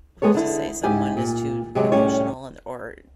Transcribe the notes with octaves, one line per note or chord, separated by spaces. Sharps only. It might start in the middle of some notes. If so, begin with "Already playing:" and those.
G#3 B3 A4 C#5
D3 E4
G#2 E4 G4 G#5
A#2
C3 F#3 G#3 F#4 G4
A2 G3 C#4 C#5